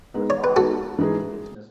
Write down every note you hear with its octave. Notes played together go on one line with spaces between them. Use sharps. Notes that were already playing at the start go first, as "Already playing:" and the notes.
G#3 B3 D#4
C#5
B4
G#3 B3 D#4 F#4 A4
E3 G#3 D#4 G#4